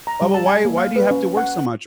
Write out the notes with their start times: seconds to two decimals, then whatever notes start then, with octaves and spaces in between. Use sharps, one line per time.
0.07 A#5
0.22 G3
0.34 A5
0.46 G#5
0.65 A#3
0.78 F5
0.96 B4
1.11 C#4
1.37 F#5